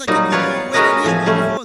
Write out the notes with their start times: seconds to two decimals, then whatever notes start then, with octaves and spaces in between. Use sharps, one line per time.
0.07 A#2 F#3 G3 D#4
0.32 F4 B4 C#5 D5
0.74 G#3 C#4 F#4 A#4 B4 D#5
1.04 A2 F3 C4 G#5
1.26 G3 A3 C#4